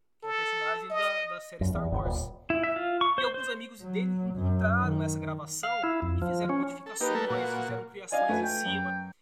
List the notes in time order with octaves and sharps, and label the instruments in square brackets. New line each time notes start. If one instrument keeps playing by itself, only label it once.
[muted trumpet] A4
D#5
[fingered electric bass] F#2
E2
G1
D#1
[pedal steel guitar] E4
E5
F4
C#6
C5
C5
[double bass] F#3
F#2
D#3
[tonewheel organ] F5
E4
F2
F3
C#4
[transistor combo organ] A4
[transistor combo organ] A#3 D#4 G4 [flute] B4
[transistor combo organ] A3 A4 A#4
A#2 F#4
[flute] A#4
[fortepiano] D5 D#5 F5 [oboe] G#5
[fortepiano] A3 B4
[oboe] G5
[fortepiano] F#2